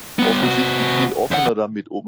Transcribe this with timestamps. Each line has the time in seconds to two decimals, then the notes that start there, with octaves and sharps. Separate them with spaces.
0.19 G3 B3
0.42 C3 F#4
1.31 E2 F#5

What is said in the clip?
offensichtlich viel offener damit um.